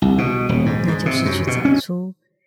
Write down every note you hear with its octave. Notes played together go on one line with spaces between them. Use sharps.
C2
B2
D#1
G#2
G#2
C3
F#2
B2
C#4